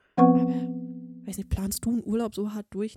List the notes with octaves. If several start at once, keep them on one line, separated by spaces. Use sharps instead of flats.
F3 B3 C4 B4 F#5 C#6